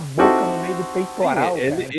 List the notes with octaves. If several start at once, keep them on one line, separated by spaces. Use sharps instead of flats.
C4 D#4 E4 F#4 G4 A4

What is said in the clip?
boca no meio do peitoral, Sim, ele- cara.